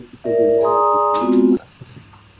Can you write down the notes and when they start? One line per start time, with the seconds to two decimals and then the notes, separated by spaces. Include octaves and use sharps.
0.24 A#4 D5 E5
0.61 G#4 D5 G#5 A#5 C6 D#6
1.21 G#3 B3 C4 F4 F#4